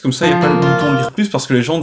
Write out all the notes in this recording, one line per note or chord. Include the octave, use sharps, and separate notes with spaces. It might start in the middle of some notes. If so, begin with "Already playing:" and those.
F3 F4
A#3
F4
F4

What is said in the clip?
Comme ça, il n'y a pas le bouton lire plus parce que les gens ne